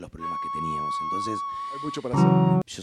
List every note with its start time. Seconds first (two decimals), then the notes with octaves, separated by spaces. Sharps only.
0.21 C#6
2.13 C#3 E3 F#3 A#5